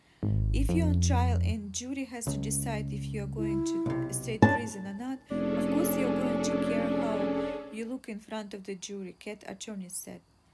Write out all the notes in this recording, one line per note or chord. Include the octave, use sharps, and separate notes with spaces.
G#1
F2
C#2
E4
B1 C3
F#2 A2 D4 C#5 A5
F1 C#4 D4 G#4 A4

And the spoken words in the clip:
If you're on trial and jury has to decide if you are going to state prison or not, of course you're going to care how you look in front of the jury, Cat attorney said.